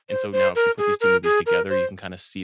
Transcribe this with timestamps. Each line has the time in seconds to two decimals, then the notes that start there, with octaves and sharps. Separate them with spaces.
0.09 C5
0.32 C5
0.55 A#4
0.78 G#4
1.01 A#4
1.24 G#4
1.46 A#4
1.69 C5